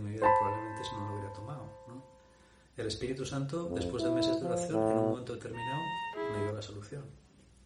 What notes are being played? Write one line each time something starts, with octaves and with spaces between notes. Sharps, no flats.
C5 A5 B5
F2
E4
F3
A2
A#5
E4 G#4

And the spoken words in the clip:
mi vida probablemente si no lo hubiera tomado. El Espíritu Santo, después de meses de oración, en un momento determinado, me dio la solución.